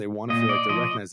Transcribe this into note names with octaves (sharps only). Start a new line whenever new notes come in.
A#2 D#5
D5
F3 D#5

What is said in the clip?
They want to feel like they're recognized.